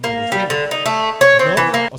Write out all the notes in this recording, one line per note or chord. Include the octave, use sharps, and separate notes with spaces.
A#3
G3
D3
D#4
A3
C#5
C4
E3
A#3